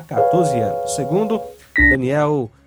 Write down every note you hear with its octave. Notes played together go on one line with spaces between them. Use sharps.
G#4 B4 C#5 F5
C2 D4 A#6 B6